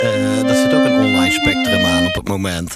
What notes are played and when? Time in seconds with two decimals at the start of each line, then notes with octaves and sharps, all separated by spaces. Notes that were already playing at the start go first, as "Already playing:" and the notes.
Already playing: C5
0.13 C4
0.45 D5
1.05 F5
1.27 D#4
1.41 D4
1.53 C4
1.66 A#3 D#5
1.87 C4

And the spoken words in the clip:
Uh, dat zit ook een online spectrum aan op het moment.